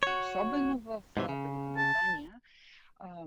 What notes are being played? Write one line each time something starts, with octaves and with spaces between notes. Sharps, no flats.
F#4 C#5
G#2 C3 E3
C#3
A5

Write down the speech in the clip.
И особено в Великобритания